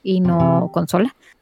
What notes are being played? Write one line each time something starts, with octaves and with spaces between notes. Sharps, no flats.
C3
F3
C3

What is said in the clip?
y no consola.